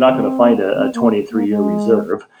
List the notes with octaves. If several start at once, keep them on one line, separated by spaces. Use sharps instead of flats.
C4
C4
A#3
A#3
G#3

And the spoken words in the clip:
not going to find a, a 23 year reserve